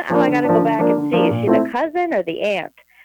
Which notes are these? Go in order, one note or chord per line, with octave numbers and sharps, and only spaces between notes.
F3 A#3 D4
D3
F3 A#3 D4
D3
F3 A#3 D4
D3
F3 A#3 D4
A#2
A3 C4 E4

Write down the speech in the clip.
Oh, I got to go back and see. Is she the cousin or the aunt?"